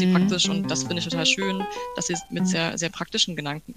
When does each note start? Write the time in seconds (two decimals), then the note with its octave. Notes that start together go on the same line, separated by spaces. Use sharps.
0.21 E2
0.45 G3
0.64 C3
0.85 A2
1.12 C4
1.42 B4
1.60 G#4
1.76 B4
2.14 G5
2.40 F#3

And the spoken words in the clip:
sie praktisch, und das finde ich total schön, dass sie mit sehr, sehr praktischen Gedanken,